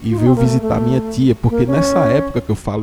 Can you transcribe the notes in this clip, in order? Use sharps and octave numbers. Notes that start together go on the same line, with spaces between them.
F4
D#4
C4
A#3
A3
A3
A#3
C#4